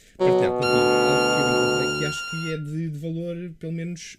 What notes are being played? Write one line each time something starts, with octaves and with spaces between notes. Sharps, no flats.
B2 F#3
D2 F6